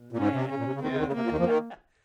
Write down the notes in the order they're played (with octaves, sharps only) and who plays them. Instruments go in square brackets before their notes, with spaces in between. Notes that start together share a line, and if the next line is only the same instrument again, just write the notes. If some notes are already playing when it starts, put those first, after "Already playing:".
[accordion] A#2
[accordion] G#2 [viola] C#4
[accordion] C3
[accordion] C#3 [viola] C#4
[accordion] A#2
C3
C#3
[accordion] D#2 D#3 [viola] C4
[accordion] C#3
D#2 D#3
C#3
[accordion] C3 [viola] A#3
[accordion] A#2
D#2 D#3
F2 F3
D#3